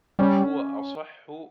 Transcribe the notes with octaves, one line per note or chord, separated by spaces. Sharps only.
G3 C#4